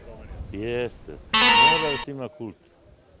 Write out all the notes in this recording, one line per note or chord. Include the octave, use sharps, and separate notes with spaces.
A3
B3
A#4